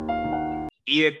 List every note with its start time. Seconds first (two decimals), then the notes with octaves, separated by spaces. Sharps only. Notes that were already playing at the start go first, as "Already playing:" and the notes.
Already playing: D#2 D#3
0.09 F5
0.24 D#3
0.33 F#5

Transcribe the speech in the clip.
y